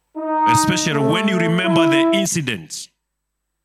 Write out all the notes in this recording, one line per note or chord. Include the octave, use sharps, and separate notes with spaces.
D#4
A3
E4